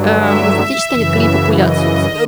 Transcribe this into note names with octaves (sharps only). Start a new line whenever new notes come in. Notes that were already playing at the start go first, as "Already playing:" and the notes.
Already playing: G2 D3 F#3
E5
F#2 C#3 E3
D#5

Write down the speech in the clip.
Эм... Ну, фактически они открыли популяцию целую.